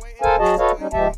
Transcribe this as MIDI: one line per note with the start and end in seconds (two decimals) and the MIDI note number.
0.22 0.36 69
0.22 0.36 70
0.22 0.36 72
0.22 0.36 77
0.22 0.36 80
0.39 0.55 54
0.39 0.55 66
0.39 0.55 68
0.39 0.55 75
0.39 0.55 81
0.58 0.72 66
0.58 0.72 69
0.58 0.72 71
0.58 0.72 73
0.58 0.72 75
0.58 0.72 77
0.78 0.87 55
0.78 0.87 61
0.78 0.87 63
0.93 1.07 44
0.93 1.07 53
0.93 1.07 56
0.93 1.07 67
0.93 1.07 76
0.93 1.07 81